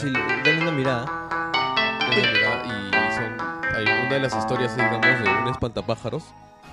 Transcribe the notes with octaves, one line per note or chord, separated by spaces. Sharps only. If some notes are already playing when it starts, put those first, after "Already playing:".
Already playing: C4
D3 F#4
G4
C4
B4
E3 C5
E3
E3
E3
C3 F#5
A3 E5
D3 G5
E5
C4 D5
B4
B2
B3
A2 G4
B3
E3
C4
A2 G4
C4
A2
A3
A2 E4
B3 E4
C3 F#4